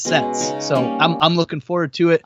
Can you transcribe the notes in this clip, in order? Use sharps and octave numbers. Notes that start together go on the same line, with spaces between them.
B2 G#3 C#4
C#3 G#3 D#4
G3 A#3 C#4